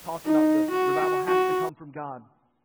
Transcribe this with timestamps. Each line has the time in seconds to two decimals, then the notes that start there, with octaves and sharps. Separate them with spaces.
0.25 D#4
0.71 F#4
1.28 F#4